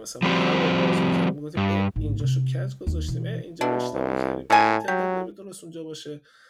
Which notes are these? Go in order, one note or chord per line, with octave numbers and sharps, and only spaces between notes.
F3 G3 C4 F#4 C5
G2
A1 G#2
C3 C4
D#2
B2 E3
B2 D4 E4
C2
A2 A4 G#5
F#3 G4